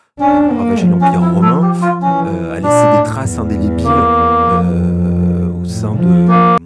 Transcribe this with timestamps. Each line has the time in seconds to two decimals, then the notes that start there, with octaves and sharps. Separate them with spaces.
0.20 C#4 D4
0.51 A#3
0.81 F3
1.01 C#4
1.22 E4
1.42 A4
1.62 G4
1.82 F4
2.02 E3 C#4
2.63 A#2 D4
2.93 A2
3.23 E2
3.84 A#3
4.46 F2
5.66 A2
5.97 F3
6.28 A#3